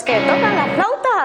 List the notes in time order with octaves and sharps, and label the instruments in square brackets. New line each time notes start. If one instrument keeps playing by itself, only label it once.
[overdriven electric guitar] C2 C#4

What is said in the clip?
que tocan la flauta